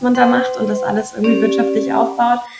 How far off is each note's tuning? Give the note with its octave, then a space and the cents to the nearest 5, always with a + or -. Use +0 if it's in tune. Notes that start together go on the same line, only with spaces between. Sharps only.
C5 -45 F#5 +40 C6 +0
C#4 -25 G4 +0 D5 -5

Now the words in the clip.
man da macht und das alles irgendwie wirtschaftlich aufbaut.